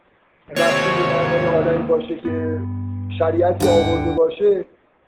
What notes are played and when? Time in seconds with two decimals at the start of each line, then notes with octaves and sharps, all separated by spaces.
0.56 D#2 C4 C#5
2.25 G2 B3
3.60 G#1 D#2 D3 F#5 G5